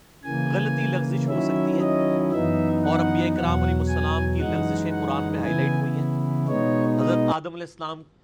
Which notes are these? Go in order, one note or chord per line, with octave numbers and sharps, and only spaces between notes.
C#3 E3 A#3 G#5
D#3 F#3 C#4 E4 E5
D#5
F#2 E3 B3 D#4 E5
F#5
E2 B2 F#3 F#5
G#5
F#2 E3 G#3 D#4 F#5
F#5
C#3 E3 B3 E4 G#5
B2 G#3 B3 D#4 C#5
D#5